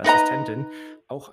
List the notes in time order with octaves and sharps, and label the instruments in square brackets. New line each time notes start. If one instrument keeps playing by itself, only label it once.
[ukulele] D#4 B4 D#5 A#5